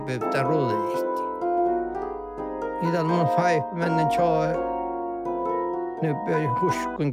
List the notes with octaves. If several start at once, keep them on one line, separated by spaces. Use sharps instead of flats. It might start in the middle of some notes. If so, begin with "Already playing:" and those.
Already playing: G3 D#4 G#4
F3 G#3 C4 E4 A4
B4
C5
G3 C4 D#4 B4
F4
F4
F#3 B3 D#4 F#4
G4
G#4
G3 C4 D#4 G#4
A#4
B4
A#3 D#4 C5
F#3 A#3 C#4 A#4
C5
F#3 A#3 C#4 F4 C#5
F3 A3 C4 B4
A4 A#4
F#4
A#3 D#4 A#4
B4
G3 B3 E4 B4